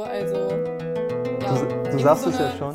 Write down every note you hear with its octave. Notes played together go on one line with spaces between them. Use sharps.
B3
E3
D#4
E3
B3
E3
A3
B2
C4
B2
A3
B2
F#3
C4
A3
F#2
F#3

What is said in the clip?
Also ja, du, du sagst so es ja schon.